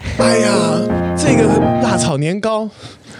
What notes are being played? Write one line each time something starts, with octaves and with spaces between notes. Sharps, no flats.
A#2 C5 D#5
G#3
F2
C3 D#3 A#3
G#5
A#2 D#5 G5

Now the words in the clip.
哎呀，这个辣炒年糕